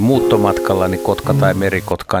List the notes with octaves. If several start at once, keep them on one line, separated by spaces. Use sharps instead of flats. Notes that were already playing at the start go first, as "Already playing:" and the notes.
C4 F4 G#4
C#3 F3 A3
G#2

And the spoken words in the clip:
muuttomatkalla, niin kotka tai merikotka,